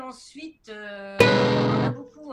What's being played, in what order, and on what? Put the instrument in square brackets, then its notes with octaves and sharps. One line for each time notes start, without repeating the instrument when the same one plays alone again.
[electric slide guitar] B2 D3 G#3 [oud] B4